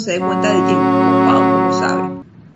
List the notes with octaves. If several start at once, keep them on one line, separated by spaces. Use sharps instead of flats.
A2 F#3 C#4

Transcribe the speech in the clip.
se dé cuenta de que, wow, cómo sabe.